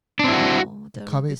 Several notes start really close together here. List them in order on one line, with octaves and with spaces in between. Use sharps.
D4 C4 E4 F#4